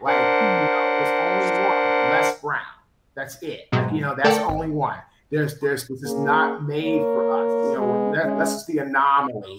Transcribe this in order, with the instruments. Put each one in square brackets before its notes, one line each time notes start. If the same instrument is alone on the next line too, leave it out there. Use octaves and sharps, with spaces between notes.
[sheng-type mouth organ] D4 A#4 C5 F#5
[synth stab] G#2 B2 F#3 G#3
A3 A4 A#4 D5 G5 A5
G#1
[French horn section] A#3 C#4 G#4
A#3 A#4 C#5
G#3 B3
G#3 C#4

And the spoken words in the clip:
Like, you know, there's only one, Les Brown. That's it. Like, you know, that's the only one. There's, there's, this is not made for us. You know, we're, that's just the anomaly.